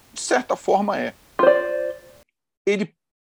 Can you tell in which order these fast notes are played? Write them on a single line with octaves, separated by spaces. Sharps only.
F4 C5 D5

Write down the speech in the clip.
De certa forma é. Ele